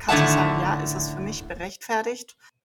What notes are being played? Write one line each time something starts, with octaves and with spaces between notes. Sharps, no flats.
A2 D3 D#3 E5 F#5 A5